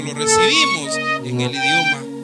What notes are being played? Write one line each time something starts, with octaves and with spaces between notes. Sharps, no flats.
A4
C#6
D#5
B2
G5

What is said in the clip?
lo recibimos el idioma